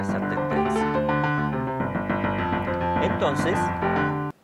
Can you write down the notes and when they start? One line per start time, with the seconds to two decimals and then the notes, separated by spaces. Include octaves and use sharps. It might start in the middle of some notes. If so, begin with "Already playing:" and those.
Already playing: G2
0.09 G1
0.22 D3
0.37 D3 C5
0.51 D2
0.56 G4
0.65 D2
0.76 A4
0.81 D3
0.94 D2 C5
1.09 D3
1.23 D3
1.37 D2
1.53 C3
1.67 C3
1.80 G1
1.95 G1
2.10 G1
2.24 G1
2.38 F2
2.53 G1
2.67 F2 C5
2.81 F2
2.96 G1
3.09 G1
3.25 D3
3.39 G1
3.53 F2
3.68 F2
3.82 F1 G4
3.96 D3
4.10 D3